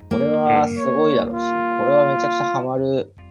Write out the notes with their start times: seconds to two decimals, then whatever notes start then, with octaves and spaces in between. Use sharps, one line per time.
0.11 A#3
0.78 C#5
1.34 F4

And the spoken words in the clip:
これはすごいだろうし、これはめちゃくちゃハマる